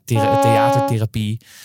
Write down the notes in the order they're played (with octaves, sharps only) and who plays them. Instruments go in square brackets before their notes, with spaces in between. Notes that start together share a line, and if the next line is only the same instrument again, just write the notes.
[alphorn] C#4